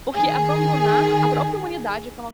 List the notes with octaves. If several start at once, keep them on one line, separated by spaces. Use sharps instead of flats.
D#3 G#4